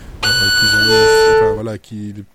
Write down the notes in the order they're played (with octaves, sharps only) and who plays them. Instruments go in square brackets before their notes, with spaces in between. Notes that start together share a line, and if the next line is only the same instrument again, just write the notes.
[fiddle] F#6
[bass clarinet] A4